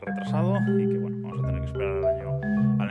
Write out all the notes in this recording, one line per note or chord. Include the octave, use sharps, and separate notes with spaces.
G3
B2
G#3
G4
C3
D2
G4
E5
C#3
G#3
C3